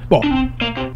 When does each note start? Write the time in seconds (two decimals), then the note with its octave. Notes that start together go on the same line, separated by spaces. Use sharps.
0.23 D4
0.31 C4
0.61 A#3
0.77 C3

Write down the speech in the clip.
Bom,